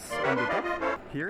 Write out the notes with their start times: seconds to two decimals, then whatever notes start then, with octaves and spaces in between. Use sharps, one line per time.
0.11 D#2 A#3 D5 C6
0.23 G4 A#4 B4 C#5 E5 F#5
0.36 D4 B4 C6
0.49 E4 G4 D5 D#5 F5
0.63 F4 D#5
0.80 C#4 E4 A4 C5 C#5 F5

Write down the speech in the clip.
Here.